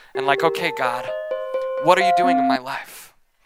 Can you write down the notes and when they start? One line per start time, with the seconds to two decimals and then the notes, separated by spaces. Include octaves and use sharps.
0.15 G4
0.38 A#4
0.61 A5
0.84 C5
1.08 D#5
1.31 C5
1.54 C5
1.78 C5
2.01 F5
2.24 C4